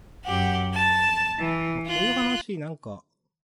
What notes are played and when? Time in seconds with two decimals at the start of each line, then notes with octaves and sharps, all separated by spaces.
0.25 F#2 G4 F#5
0.74 A5
1.38 E3
1.85 F4 F#6